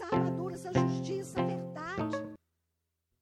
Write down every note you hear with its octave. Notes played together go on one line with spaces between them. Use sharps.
C3 F3 C4 A4
C3 F3 C4
C3 F3 C4
A2 A3 D#4
C#5